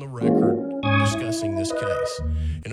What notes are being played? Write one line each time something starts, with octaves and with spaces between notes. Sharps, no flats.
E3 G#3 A#3 C#4 F4 F#4
C#4
G#2 C#4 G#5 C#6 D#6 G#6
E4
B4 D#5
D#2